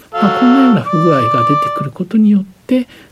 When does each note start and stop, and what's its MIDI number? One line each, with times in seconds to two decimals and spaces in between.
0.14 0.74 54
0.14 0.74 69
0.14 0.74 77
0.86 1.83 74
0.86 1.83 86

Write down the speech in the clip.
まあ、こんなような不具合が出てくることによって